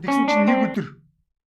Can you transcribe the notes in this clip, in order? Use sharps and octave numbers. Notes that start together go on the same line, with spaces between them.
C#4
D4
C4